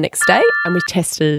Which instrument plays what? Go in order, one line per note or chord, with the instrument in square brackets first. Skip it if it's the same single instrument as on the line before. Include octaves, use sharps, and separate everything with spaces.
[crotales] D6 F6 A6